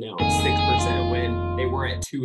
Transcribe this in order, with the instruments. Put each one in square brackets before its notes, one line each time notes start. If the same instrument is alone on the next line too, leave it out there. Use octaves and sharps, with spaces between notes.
[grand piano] F1 F2 D#3 A#3 [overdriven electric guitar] G#4
[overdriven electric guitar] G#4
G#4
F4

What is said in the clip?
now or 6% when they were at 2